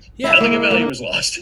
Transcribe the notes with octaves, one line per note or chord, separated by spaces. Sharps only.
E4
A#3
A#3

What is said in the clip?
Yeah. Nothing of value was lost.